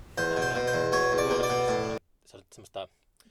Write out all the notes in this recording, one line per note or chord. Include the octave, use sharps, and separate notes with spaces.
E2 C5
B2
C5
B2
C5
E2
B2 C#5
E2
D5
B2
D5
B2
A2